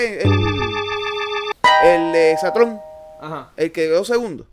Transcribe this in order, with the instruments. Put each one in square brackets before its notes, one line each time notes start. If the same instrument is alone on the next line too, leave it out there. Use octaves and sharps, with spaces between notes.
[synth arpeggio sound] G2 [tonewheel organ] G#4 A5 D6
[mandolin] D#5 G5 A#5 [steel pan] B5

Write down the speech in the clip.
El, el de Satrón, Ajá, el que quedó segundo.